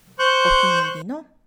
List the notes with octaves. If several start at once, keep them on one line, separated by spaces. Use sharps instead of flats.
C5 C#6 F#6 G6